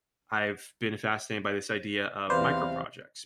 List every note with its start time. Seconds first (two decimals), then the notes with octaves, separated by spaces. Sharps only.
2.30 E2 C3 B4 C5 D5 F5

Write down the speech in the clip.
I've been fascinated by this idea of micro projects.